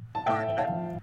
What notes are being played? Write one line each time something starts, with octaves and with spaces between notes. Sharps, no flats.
A5
A2 E5 G5
F5 A5
F3